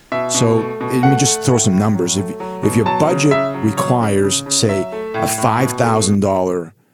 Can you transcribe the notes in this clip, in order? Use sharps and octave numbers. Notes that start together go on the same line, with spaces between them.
B2 E5
B2
A3
B2
A3 F#5
A3
A2
A2
F#3
A3
F#3
B2
F#3 A5
C#3
C#3 E5
F#3
F#3 C#5
C#3
C#3
C#3
F#3 E5
A3
A2
A2
B2
A3